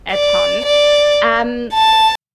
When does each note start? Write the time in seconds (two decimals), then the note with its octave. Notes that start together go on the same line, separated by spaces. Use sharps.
0.12 D5
0.66 D5
1.74 A5